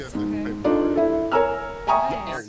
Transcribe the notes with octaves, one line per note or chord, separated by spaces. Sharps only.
G#2
D4 D#4 F4 A4 D5
E4 A4
A#4 C#5 G#5 A#5 E6 F6
E5 G5 G#5 A#5 C#6 D#6